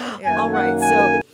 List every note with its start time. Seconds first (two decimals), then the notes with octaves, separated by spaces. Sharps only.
0.25 F#2 D#3 A#3 G#5
0.54 F#5
0.82 G#5